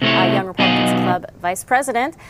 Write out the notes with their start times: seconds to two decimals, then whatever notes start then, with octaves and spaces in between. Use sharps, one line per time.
0.02 C3 A3 E4 C#5
0.59 B2 F#3 B3 D#4 F5 G#5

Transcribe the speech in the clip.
uh, Young Republicans Club vice president.